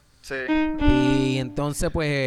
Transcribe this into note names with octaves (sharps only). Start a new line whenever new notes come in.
D#4
D4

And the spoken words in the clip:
Sí. Y entonces, pues,